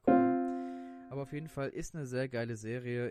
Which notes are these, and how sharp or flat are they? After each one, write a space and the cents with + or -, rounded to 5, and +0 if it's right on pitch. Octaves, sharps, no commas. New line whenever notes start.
C4 +0 F4 +0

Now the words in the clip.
gucken. Aber auf jeden Fall ist eine sehr geile Serie.